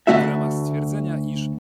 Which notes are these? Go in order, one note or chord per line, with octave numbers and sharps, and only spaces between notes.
D2 G#2 A3 F#4 E5